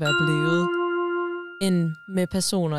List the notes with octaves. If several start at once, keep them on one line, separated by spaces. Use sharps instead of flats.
F4 F6 F7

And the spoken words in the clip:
være blevet, end med personer,